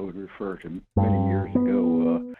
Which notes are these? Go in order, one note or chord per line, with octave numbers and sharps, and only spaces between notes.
G2
B3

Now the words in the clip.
would refer to many years ago. Uh,